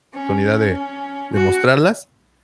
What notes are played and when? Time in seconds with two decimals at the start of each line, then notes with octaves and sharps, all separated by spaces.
0.14 C#4
0.54 C#4
1.34 F#4